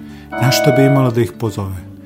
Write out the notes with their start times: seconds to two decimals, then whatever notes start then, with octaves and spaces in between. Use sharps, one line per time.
0.32 D#4 E4 D5 F#5